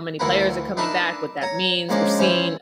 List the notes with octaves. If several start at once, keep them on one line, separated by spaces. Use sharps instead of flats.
D2 E3 F4 A#4 F#5 B5
D4 D#4 A#4 B4 E5 A5
C#5 A#5
F3 G#3 A#3 C#4 D4
E3 F3 C#4 C5